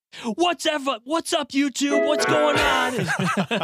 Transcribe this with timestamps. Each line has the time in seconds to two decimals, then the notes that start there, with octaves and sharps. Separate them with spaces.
1.90 E4 G#4 E5
2.18 B2 A4 B4
2.53 E3 D4 G#4 D#5 F5 A#5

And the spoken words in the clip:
what's ever, what's up, YouTube? What's going on?